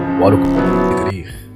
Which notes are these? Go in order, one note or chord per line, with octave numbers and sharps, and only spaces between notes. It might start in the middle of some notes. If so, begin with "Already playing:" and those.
Already playing: C#2 C#3 F3
B2 F#3 B3 E4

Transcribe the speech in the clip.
وقالوا تاريخ